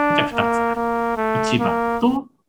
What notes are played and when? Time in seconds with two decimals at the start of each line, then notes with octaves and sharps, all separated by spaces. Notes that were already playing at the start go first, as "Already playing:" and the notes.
Already playing: D4
0.34 A#3
0.76 A#3
1.17 A3
1.60 A#3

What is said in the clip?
こっちは2つある。1番と